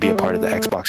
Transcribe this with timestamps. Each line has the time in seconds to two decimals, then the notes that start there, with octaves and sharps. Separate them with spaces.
0.03 A3
0.16 G3
0.28 A3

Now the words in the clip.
be a part of the Xbox